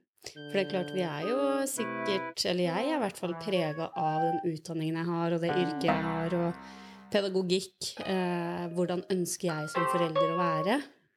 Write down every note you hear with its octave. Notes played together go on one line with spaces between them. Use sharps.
D3 G6
D4 G#4
C3 A3 E4 B4
C4
E3
C#5
G5
D3
C2
D#5 G#5
F6
A3 C4 G4 C5
C#5